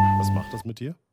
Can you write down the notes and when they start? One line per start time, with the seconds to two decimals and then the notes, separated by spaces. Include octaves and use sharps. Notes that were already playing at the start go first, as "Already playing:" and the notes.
Already playing: G2 A5